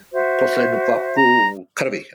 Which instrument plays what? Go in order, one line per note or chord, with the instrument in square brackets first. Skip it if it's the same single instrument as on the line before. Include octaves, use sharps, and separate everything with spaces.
[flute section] F#4 C5 E5
[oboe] A#5